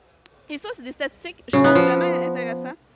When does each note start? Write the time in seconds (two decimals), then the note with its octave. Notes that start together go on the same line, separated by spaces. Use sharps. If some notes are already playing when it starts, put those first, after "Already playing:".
1.53 C#3
1.64 B3
1.75 F3